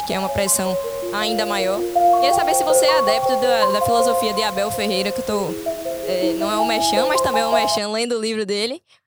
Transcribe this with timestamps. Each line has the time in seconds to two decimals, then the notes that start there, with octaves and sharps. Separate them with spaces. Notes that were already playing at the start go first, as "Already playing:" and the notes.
Already playing: G#5
0.10 E5
0.28 C#5
0.47 C6
0.65 C#5
0.84 A#4
1.02 F4
1.21 F5
1.39 C#5
1.58 A#4
1.77 F4
1.96 F5
2.13 C#6
2.32 G5
2.52 C5
2.70 C5
2.89 C#6
3.07 G5
3.26 C5
3.44 C5
3.62 C6
3.81 F5
4.00 C5
4.18 C5
4.36 C6
4.56 F5
4.74 C5
4.92 C5
5.10 C5
5.30 G#4
5.48 E4
5.66 E5
5.85 C5
6.03 G#4
6.22 E4
6.41 E5
6.59 G#5
6.78 E5
6.97 C5
7.15 C6
7.34 G#5
7.52 E5